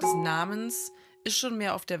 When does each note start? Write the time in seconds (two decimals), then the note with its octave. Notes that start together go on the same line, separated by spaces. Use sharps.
0.03 F#4 G#5